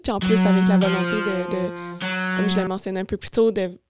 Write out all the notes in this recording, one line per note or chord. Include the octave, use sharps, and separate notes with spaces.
F#3
F3
F#3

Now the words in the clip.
Puis en plus, avec la volonté de, de, comme je l'ai mentionné un peu plus tôt, de